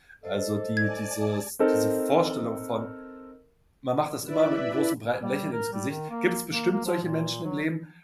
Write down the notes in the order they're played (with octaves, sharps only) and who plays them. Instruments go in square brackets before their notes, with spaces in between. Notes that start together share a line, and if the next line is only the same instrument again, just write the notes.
[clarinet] A4 [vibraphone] C5 D#5
[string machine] D5 G#5 A5 [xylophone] G#6
[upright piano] C4 D#4 A4 A#4
[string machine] E4 B4 D5 E5 B5
[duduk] G3
A#4
G3
D#3
A#3
A#3
A#3
F3
A#2
F#3